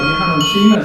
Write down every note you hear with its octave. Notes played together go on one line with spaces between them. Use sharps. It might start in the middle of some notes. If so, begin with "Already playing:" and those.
Already playing: C#6 F6
F#7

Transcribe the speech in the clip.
og vi har nogle temaer,